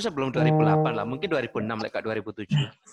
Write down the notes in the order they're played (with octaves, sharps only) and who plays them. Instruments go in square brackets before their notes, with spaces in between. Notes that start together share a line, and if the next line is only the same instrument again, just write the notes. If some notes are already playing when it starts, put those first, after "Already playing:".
[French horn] D#3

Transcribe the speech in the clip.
sebelum 2008 lah, mungkin 2006 lek 2007.